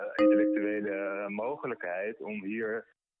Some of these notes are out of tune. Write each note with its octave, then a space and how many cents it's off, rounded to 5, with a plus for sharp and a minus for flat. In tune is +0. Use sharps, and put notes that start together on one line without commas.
D#4 +0 C5 +0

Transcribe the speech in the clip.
intellectuele mogelijkheid om hier